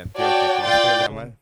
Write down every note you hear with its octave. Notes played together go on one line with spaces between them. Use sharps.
F#4 C#5 D5 G5 A5
F4 D5 G5 G6 A6